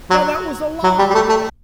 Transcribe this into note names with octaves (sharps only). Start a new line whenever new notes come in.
F#3
F#3
G3
G3
A3
A3